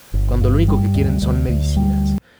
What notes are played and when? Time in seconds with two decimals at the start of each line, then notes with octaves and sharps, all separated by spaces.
0.14 G1
0.41 G2
0.68 G3
0.95 D2
1.22 D2
1.49 D2
1.76 G3